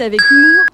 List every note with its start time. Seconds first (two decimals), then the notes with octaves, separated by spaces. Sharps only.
0.19 G#6